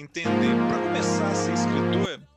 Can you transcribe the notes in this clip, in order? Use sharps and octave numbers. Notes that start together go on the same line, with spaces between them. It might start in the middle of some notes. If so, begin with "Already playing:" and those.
G#2 F3 A#3